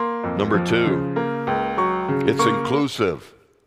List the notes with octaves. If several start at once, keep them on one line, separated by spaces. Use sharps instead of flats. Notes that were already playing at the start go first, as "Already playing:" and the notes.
Already playing: A#3 C6
F2
F3
C#3
A#3
C#2
F#3 C#6
C#3
A#3 C#6